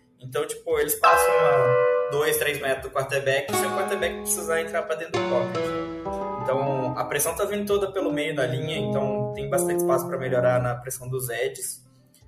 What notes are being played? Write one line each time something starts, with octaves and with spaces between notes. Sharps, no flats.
F4 B4 D5 G#5 C6 E6 G6
G#3 F#4
F#3 F4
E3
G3
G#4
A4
C4
D#4
D4
D#3
G#3
F3
F#2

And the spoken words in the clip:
Então, tipo, eles passam a 2, 3 metros do quarterback sem o quarterback precisar entrar para dentro do pocket. Então, a pressão tá vindo toda pelo meio da linha, então tem bastante espaço para melhorar na pressão dos edges.